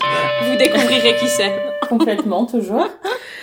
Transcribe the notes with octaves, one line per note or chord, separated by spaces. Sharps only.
D5 C6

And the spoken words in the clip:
Voilà. Vous découvrirez qui c'est. Complètement, toujours.